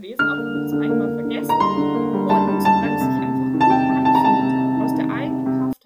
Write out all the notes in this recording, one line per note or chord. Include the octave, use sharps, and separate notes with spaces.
D3 F6
A#3
D3
D3
A#3
D3
D3
D3
A#5
G3 C6
D3
A#3
G3
G3 A5
G3
G3 A5
D3
C3
C3
C3
D#3
A5
C3 G5
C3
D#3 A5
A#5
C3 A5
C3
C3
D#3
D#3
C3
C3
C3